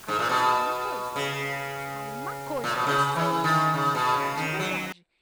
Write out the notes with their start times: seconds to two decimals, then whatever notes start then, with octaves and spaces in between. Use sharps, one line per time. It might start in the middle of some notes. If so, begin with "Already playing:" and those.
0.08 G#2
0.19 A#2
0.29 B2
1.16 C#3
2.64 A#2
2.75 B2
2.87 C#3
3.16 E3
3.44 D#3
3.74 C#3
3.95 B2
4.16 C#3
4.38 D#3
4.59 F#3